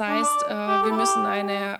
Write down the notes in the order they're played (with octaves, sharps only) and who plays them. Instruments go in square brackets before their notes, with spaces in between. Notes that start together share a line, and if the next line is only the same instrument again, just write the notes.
[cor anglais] D4
D5
G4
A4
E4
G4
G4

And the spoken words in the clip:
heißt, äh, wir müssen eine